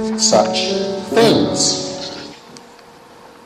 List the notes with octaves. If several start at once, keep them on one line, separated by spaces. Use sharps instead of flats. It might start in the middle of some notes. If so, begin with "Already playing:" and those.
Already playing: A3
F#3
G3
C#3
D3
E3
F#3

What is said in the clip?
such things.